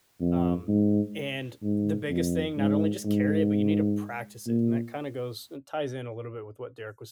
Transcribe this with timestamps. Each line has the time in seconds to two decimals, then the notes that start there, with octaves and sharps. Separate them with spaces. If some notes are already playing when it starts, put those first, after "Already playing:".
0.21 F2
0.68 G#2
1.63 G#2
2.10 F2
2.58 G#2
3.05 G#2
4.47 A#2